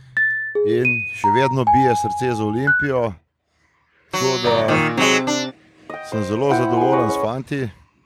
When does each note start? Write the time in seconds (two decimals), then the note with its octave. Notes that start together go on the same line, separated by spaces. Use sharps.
0.17 A6
0.55 G#4
0.85 D#7
1.24 A#5
1.67 G#5
2.67 F#6
4.13 F#3
4.44 G1 D5 A#5
4.68 A#2 D#3 C#6
4.97 C3 F#3 G#3 C4
5.27 D4
5.89 D#5 G5
6.12 C5
6.50 E4 F#5 G5
6.77 G#4 G#5
6.92 B4 C#5 D#5
7.09 C#4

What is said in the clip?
in še vedno bije srce za Olimpijo. Tako da sem zelo zadovoljen s fanti.